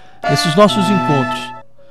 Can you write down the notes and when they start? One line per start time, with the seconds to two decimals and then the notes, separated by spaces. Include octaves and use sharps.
0.24 D4 D#5 F5
0.69 B2 E5 A5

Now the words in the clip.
nesses nossos encontros.